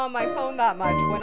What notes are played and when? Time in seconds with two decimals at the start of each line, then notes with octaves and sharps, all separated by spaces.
0.20 D4 F4 D#5
0.84 D#2 D4 C6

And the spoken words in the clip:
on my phone that much when